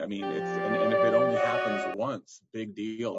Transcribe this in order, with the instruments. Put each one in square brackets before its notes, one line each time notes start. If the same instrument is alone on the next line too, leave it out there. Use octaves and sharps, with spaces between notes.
[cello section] F3 [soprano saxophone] G4 [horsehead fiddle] D5
[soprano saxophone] F#4 [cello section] C#5 D#5